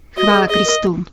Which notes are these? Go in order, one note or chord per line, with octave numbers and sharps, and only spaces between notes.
F#4 D#5
A#4
G#4
G#4 D#5
A#4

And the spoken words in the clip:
Chvála Kristu.